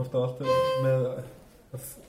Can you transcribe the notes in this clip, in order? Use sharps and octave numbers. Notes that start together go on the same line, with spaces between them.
C5